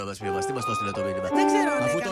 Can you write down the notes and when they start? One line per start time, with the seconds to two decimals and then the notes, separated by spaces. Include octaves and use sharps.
0.23 G4
0.62 D#6
0.97 C#5
1.31 D4 G4
1.63 D5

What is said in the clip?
να μας πει μα, τι μας το έστειλε το μήνυμα; Δεν ξέρω αν Αφού το